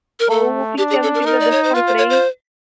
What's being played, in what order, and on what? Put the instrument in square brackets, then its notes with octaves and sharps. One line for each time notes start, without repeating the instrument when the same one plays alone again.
[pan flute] A#4
[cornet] A3 [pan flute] A4
[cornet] D4 [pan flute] G4
[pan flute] G#4
A4
A#4
B4
[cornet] D#4 [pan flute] A#4
[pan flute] D5
C#5
C5
[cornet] F4 [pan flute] B4
[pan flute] C5
C#5
C5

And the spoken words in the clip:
ou o pequeno vibrador que comprei